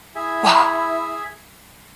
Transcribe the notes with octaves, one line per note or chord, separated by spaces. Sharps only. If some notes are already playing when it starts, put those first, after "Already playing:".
E4 G#4 E5 G#5